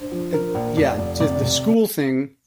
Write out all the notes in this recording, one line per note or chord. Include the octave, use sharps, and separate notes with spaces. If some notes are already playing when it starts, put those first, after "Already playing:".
Already playing: D4 C5
F3
F3 A#4
A#1
F1 D5
F1
C3 D5
C3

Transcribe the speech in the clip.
uh, yeah, just the school thing.